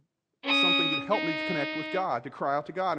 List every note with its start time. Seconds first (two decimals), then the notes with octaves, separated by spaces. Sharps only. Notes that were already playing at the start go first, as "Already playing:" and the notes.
0.44 C#4 D#6
1.11 D#4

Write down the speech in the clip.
something that helped me connect with God, to cry out to God.